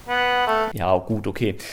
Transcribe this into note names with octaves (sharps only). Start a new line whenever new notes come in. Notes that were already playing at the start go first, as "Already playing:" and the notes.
B3
A3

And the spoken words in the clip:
Ja, gut, okay.